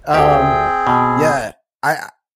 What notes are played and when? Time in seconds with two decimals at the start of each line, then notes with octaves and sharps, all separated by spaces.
0.14 D2 C4 G4 G#4 G5
0.87 B2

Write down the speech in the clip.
Um, yeah, I